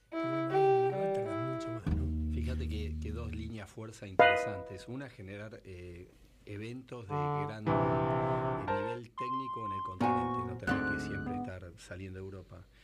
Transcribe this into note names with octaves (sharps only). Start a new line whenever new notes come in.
E4
G4
G3
E4
D#2 A#3
B4 D#5 F5
D3
A#1 C3 E3
A#4 C5 A5
C6
A#2 B3 F#4 C5 G#5 A#5 C#6
D2 G#2 D3 C4 C6 F#6
B3